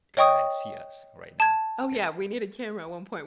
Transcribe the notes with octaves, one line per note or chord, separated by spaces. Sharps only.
C#5 D#5 G5 C#6 D#6
A5 G#6